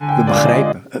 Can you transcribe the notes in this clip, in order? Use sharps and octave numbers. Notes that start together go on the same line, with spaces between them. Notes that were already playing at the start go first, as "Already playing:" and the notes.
Already playing: D3 G#5
G5
G#3 D4 F4 D5
D#5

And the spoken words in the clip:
We begrijpen